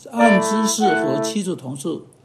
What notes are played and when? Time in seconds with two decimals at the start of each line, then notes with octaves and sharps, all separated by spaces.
0.17 A3 E4 D5
0.81 A3 E4 F#5